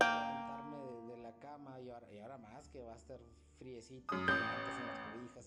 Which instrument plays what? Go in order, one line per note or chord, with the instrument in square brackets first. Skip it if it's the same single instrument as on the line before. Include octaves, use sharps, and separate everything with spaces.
[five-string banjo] A#3 G5
[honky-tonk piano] F#2 D#6
[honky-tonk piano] A1 D#6 [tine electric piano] G6